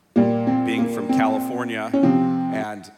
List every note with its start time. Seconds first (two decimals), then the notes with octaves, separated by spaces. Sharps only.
0.16 A#2 G3 A#3
0.47 C4
0.78 A#3
1.09 C4
1.93 C#4
2.03 C3 F3 C4